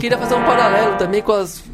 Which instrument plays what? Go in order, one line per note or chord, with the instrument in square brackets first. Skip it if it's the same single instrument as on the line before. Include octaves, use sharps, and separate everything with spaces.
[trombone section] E2 D3 F3 G3 A#3